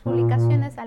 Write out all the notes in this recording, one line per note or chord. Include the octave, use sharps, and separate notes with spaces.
A#2